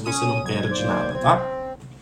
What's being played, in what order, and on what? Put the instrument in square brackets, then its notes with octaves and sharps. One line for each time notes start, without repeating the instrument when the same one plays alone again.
[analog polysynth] C#4 D#6 D#7
B1 G#6
[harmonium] D#2 C5 D5
C4